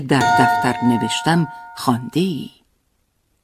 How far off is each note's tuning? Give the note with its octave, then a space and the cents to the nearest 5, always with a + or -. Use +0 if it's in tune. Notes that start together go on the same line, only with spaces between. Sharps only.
F5 +45 A#5 -20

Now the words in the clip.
در دفتر نوشتم خانده ای